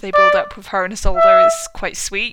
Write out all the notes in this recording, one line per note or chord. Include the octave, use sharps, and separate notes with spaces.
D5
E5